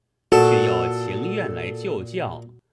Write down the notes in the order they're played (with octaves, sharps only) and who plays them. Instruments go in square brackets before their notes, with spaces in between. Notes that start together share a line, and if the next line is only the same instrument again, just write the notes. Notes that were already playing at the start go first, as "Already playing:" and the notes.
[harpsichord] A#2 A5 [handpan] F#4 [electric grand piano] A4